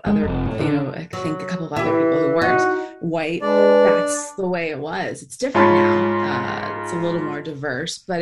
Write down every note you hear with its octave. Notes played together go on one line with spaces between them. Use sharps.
G#3
F1
A2
D3
F#3
E3 E4 G4
D#4 F#4
G#3 D4 B4 D5
G#2 F4 C#5 A5 B5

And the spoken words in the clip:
other, you know, I think a couple of other people who weren't white. That's the way it was. It's different now. Uh, it's a little more diverse, but